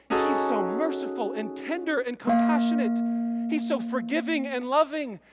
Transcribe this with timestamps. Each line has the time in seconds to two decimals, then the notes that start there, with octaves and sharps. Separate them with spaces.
0.10 C#4 D#4 F#4 G#4 A4
2.27 A#3 F5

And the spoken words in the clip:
He's so merciful and tender and compassionate. He's so forgiving and loving.